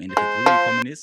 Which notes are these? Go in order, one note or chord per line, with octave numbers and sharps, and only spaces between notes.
G#3 C5
F3